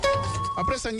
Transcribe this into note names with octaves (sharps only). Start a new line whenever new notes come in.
C#5 C#6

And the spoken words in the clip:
Apresan